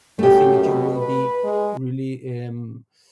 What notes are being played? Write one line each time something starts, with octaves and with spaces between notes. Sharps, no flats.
F#2 A3 G4
B2
B4
G#3